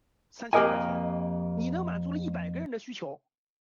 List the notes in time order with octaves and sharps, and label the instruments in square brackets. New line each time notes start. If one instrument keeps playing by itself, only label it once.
[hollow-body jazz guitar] F2 A#3 G4 A#4 D#5 G#5